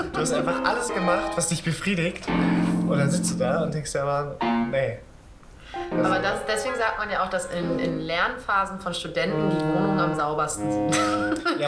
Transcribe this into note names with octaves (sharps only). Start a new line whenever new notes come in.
A#3 C4 E4
E4 G#4 C#5 A5 A#5 C6
E4 G#4 A#4 D#5 E5 G5 G#5 C6
A2 C3 F3 D4 D#4 A4
A#3 F4 F5 A#5
F4 G5
F3 A#3 D#4 G4
G#4 C#5 G5
C6 F6 G#6 B6
F#3 G#3 C4
D#3
G#2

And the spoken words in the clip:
Du hast einfach alles gemacht, was dich befriedigt. Und dann sitzt du da und denkst dir aber, nee. Also, Aber das, deswegen sagt man ja auch, dass in, in Lernphasen von Studenten die Wohnungen am saubersten sind. ja,